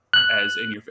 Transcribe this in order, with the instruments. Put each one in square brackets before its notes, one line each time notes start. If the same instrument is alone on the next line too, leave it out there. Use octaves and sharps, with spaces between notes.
[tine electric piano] F#6